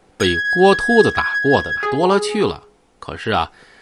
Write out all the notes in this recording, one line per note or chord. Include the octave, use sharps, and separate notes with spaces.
G#6
G#4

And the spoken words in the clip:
被郭秃子打过的那多了去了。可是啊，